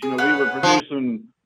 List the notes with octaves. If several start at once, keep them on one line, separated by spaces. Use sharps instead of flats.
G#4
B4 C#5 F#5
F3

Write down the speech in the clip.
You know, we were producing